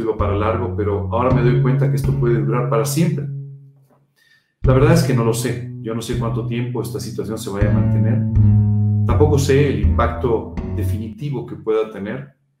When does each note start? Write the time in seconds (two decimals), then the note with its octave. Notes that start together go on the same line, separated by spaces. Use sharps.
0.19 F#2
1.30 C#3
2.04 C#3
4.64 B2
6.13 B2
7.61 A2
8.35 G#2
9.09 F#2
9.83 E2
10.57 F#2